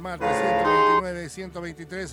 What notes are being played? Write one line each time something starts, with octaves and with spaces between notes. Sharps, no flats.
A2 C#3 F3 B4 F5 A#5
D#4 G4 G#4 C6